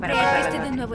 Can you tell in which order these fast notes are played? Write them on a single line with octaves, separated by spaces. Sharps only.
A#4 F#5 C#5 G#5 C5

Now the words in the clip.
para creer que esté de nuevo